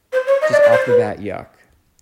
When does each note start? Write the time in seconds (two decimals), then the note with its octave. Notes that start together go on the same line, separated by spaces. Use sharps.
0.13 C5
0.26 C#5
0.41 D#5
0.52 D5
0.62 D5
0.72 C5
0.87 B4